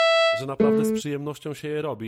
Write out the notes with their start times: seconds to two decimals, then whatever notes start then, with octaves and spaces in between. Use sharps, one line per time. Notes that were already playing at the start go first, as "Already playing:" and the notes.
Already playing: E5
0.60 A3